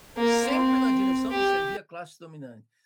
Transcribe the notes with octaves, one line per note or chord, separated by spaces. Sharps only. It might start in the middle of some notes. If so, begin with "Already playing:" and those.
A#3
C4
G4